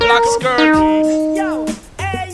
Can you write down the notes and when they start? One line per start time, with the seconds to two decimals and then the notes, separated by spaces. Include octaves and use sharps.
0.01 A#4
0.58 D#4